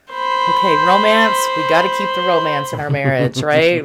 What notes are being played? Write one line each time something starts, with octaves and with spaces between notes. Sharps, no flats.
C5 B5